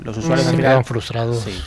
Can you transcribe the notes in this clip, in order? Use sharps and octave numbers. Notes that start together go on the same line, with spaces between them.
E3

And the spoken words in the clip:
los usuarios se al final quedan frustrados.